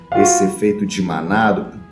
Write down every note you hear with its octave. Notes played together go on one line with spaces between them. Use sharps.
F4 F#4 F5